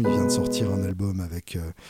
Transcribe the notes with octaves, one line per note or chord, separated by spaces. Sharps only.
B2 G#3 B3 B4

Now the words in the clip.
Il vient de sortir un album avec